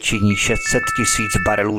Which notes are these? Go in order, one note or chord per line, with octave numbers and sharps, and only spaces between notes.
E6
C#7
E7
A6
E6
C#7
E7
A6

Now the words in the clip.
činí 600 tisíc barelů